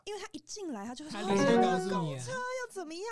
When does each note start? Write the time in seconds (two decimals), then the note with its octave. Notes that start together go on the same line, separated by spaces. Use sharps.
1.30 G3
1.38 C#4
1.47 A#3
1.56 F#4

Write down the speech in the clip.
因为他一进来他就说，他脸就告诉你，公车又怎么样？